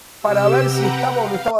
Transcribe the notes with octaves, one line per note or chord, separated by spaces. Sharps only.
C3 G4 E6
B4 F#5 G5 A#5
F5